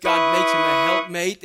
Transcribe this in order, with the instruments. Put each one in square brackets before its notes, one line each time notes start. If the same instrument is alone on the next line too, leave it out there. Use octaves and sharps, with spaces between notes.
[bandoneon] E4 B4 C#6 D#6 F#6